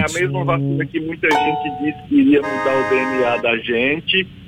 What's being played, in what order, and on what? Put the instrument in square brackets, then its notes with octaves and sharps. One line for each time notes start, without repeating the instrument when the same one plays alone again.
[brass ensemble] C#3
[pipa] A4 A#4 F#5
[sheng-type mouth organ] D#4 G#4 C5 D#5 A#5